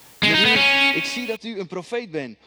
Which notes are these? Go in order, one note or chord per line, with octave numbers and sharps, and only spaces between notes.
G#3
D#4
B3
C#4